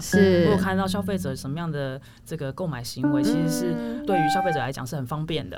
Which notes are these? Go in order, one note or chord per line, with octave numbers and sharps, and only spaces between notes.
G2 F#3 G#6
D4
G5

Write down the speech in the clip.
是，我有看到消费者什么样的这个购买行为，其实是对于消费者来讲是很方便的。